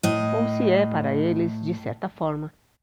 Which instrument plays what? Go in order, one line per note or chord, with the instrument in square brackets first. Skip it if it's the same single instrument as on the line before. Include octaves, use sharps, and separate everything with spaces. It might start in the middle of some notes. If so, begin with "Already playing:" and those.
[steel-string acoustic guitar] A2 D#5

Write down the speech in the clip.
ou se é para eles, de certa forma,